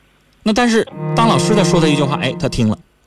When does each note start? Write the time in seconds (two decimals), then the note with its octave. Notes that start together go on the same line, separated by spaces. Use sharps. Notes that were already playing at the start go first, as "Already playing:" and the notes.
0.91 D#3 F3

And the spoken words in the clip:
那但是当老师再说他一句话，哎，他听了。